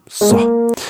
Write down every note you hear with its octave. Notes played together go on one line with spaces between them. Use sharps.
G#3
A#3